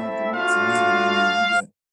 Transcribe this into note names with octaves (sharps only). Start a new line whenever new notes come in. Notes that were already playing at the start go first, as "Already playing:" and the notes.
Already playing: A3 C4 E4 E5
A3 D4 F4 F#4 F5